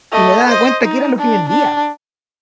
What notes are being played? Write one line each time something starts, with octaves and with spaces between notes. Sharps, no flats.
A3 D#5
C5 D#5
D#4
D4
D4